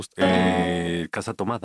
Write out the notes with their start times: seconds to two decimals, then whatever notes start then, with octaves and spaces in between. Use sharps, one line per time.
0.21 C#4
0.25 F#3
0.29 A3
0.33 B3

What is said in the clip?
ah, eh, Casa Tomada.